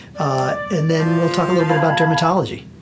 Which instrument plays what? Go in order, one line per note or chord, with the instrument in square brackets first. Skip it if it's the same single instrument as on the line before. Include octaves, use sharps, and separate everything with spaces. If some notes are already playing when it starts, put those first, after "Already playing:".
[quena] D5
[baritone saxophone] F3
[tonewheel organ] F5 A5 B5 [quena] G#6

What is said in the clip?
Uh, and then we'll talk a little bit about dermatology.